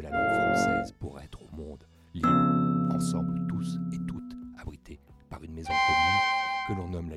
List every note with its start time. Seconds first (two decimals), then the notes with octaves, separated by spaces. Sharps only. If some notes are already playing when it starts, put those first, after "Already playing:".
0.12 F#1 A2 F5
2.23 F2 A2 C#3 B3 E6
5.68 G5 C6